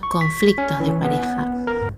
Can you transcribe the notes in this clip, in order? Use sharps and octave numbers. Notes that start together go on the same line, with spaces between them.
C#6
B6
C#4
E3
B3
A#4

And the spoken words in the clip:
conflictos de pareja,